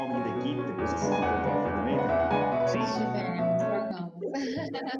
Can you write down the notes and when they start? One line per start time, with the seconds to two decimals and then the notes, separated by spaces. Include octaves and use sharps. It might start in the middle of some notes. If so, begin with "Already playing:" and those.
Already playing: G#5
0.14 F#3 C#4
0.36 B2
0.57 F#3 C#4
0.78 E2
1.01 C#3 G#3 B3 D4
1.12 G#5
1.22 E2 F#5
1.44 C#3 G#3 B3 D4
1.65 E2
1.87 C#3 G#3 B3 D4
1.98 F#5
2.09 E2 E5
2.19 F#5
2.30 C#3 G#3 B3 D4 G#5
2.41 F#5
2.52 B2 E5
2.60 B4
2.66 C#5
2.74 A3 C#4
2.80 A5
2.95 B2 F#5
3.16 A3 C#4
3.38 B2 E5
3.60 A3 C#4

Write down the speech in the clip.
alguém da equipe depois que vocês implantaram a ferramenta? Sim. Tivemos, trocamos.